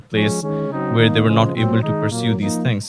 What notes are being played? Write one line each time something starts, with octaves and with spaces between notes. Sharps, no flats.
F3 G#3 C#4
D#3 G#3 C#4
C#3 F#3 C4 D#4
D#3 A#3 D#4
C#3 F3 G#3
A#2 F#3 C4
D#3 G#3 D#4
A#2 F#3 A#3
F3 A#3 D#4